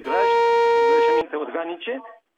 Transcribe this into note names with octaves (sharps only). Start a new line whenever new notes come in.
A#4